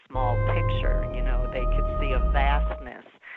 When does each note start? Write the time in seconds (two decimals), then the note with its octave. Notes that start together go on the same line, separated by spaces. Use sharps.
0.14 D#1 G#2 C5
0.84 E1 D#5
2.10 A1